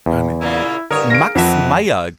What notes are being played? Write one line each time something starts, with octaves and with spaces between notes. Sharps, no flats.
E2
A#2 C#3 A#3 E4
C2 G2 D3 A#4 C#5 D#6
A#3 G#4 F5 A#6 D7
F2 E3 C4 E5 F#5